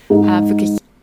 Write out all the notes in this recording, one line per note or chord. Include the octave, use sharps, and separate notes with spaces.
G#2